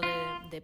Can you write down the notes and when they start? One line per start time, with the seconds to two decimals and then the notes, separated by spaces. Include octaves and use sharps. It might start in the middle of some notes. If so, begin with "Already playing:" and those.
0.03 F4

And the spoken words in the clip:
de,